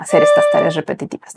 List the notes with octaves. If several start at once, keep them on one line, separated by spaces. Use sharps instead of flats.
D5